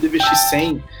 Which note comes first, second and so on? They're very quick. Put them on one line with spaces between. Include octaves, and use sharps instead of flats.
G5 E6 A5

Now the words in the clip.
DVX-100,